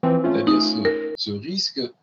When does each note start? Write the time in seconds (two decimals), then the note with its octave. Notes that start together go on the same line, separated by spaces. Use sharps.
0.03 E3 F3 C4
0.24 A3 C#4 F4
0.47 D#4
0.85 A#4